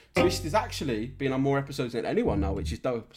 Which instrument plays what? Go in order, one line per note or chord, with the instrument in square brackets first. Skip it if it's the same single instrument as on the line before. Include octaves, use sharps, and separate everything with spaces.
[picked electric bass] F#1 [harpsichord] F#3 C4 D#4
[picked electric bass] D1 D#2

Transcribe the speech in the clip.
Twist is actually been on more episodes than anyone now, which is dope.